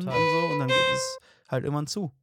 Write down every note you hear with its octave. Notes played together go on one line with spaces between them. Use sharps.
B4
C5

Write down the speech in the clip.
total. und so und dann geht es halt irgendwann zu.